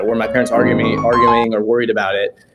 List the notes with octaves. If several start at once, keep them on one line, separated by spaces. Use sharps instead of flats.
C#5
C#5
D#5
G#2 D#3 G#3 C4
C#6
C#6
C6
G#5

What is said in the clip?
or my parents arguing, arguing or worried about it